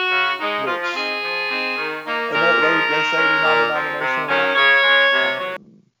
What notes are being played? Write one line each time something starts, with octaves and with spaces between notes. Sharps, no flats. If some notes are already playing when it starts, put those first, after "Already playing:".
Already playing: F#4
C#3
G#3 D#4
F3 F4
F4
C4 D#4 G#4
F3
C4 D#4
D#3
A#3 D#4
A#2 A#4
F3 G#3
D#3
G#3 C#4
A#2
F3 C4
C3
D#3 F#3 C#4
C#3 C#5
G#3 C#4
C3
F#3